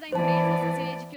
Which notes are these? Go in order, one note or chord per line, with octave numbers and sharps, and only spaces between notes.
E3 B3 C5 D5 A5